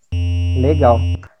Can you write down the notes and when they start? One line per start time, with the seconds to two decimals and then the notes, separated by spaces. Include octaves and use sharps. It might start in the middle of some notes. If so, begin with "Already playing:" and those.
0.12 F2